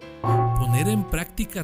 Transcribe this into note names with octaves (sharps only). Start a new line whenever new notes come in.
A#2 F#4 G5 C#6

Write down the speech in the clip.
Poner en práctica